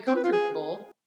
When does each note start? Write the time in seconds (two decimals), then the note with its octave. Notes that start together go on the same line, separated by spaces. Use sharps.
0.07 C4
0.16 B4
0.24 F4
0.32 G#4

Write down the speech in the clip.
comfortable